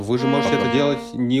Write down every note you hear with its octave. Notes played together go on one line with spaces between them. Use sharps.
A#3